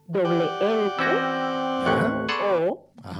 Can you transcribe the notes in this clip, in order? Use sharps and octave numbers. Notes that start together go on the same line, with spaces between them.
G4 D5 F#5 G5
E3 C4 C#4 F#4 E6 G6 A#6
A1 D#2 A3 C#6 F#6
B3 G#4 A4 D5 F#5 C6 C#6